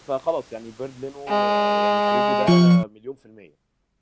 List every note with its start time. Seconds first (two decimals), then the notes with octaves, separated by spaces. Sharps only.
1.28 G#3
2.48 F3 C#6